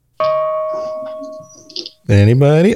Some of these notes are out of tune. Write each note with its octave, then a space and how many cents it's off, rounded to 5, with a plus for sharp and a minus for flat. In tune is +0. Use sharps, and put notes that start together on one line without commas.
D#5 +10 C#6 +0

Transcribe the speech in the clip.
Anybody?